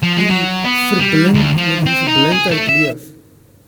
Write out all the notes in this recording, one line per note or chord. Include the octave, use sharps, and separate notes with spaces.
F3
G#3
F#3
B3
G3
D2
F3
C4
D#4
G#4
A3
E5